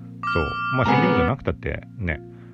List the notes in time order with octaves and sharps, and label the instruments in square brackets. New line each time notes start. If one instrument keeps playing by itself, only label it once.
[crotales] D6 F6
[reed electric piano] A#2 G#3 C4 [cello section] B3 [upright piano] G#4 A#5